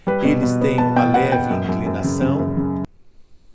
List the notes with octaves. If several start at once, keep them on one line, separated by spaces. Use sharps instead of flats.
G3 B4
B2
B2
B3
B3 A5
B2 G5
B3 F#5
B3 G5
F#2
F#2
F#2
C#3
C#3
F#2
C#3